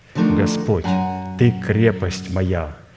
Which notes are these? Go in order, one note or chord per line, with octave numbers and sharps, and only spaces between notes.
D3 D#3 F3 A3 D4 D#4
F#2 F#5 G#5 A#5